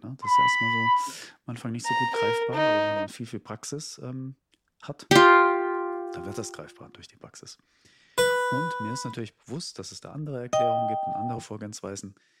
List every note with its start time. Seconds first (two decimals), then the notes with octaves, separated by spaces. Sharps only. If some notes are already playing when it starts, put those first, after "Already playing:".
0.24 B5
1.85 A#5
2.15 A#4
2.53 D#4
5.11 F4 G4
8.18 B4
10.53 D#5 G5